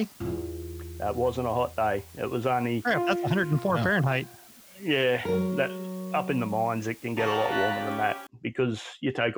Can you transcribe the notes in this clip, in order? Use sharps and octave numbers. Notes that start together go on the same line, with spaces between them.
E2 F4
F4
F#3 A#4
C#3 F3 G3 A5 A#5
F#6 B6
C#4 G4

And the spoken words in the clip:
day. That wasn't a hot day. It was only Crap, that's 104 Yeah. Fahrenheit. yeah that up in the mines it can get a lot warmer than that because you take